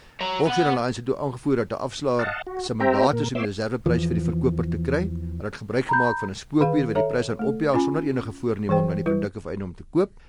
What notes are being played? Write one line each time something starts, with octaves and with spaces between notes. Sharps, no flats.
C#5 A#5
B3 F#5
D#5 F5 F#5 A5
F#4
C4 G4 C5 E5 G5 A#5
A#2 A#4
B3 C#5 E5 C6 D6 E6
E2 E3 F3
A#5 B5 G6
D#3 G#4 B4 F5
A4 C#5 E5 A#5
A3 A4
C#4 F4 G#5 B5
E3 G#4 C5 G5
G3 E4 B4